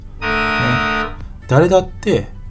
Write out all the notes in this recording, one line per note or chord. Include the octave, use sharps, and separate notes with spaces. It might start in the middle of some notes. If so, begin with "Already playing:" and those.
D3 A3 A#4 D#6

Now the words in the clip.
ね。誰だって